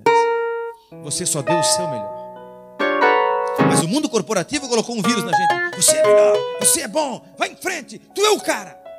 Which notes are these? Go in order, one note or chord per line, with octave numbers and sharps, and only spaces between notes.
A#4
D#5 A5
D4 F4 G4 C#5
A4 B4 C#5 F#5 A#5 B5
G#2 C3 D#3 F#3 C#4 D#4
A#3
G#5
F4
B4
D#4
G#3
B4
B4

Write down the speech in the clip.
eles. Você só deu o seu melhor. Mas o mundo corporativo colocou um vírus na gente. Você é melhor, você é bom, vai em frente, tu é o cara.